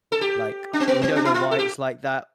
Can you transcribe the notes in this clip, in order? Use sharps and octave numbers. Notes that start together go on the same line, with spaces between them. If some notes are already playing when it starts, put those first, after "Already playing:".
A4
G4
D4
C4
B3
C4
D4
E4
F4
A4
G4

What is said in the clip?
Like we don't know why it's like that.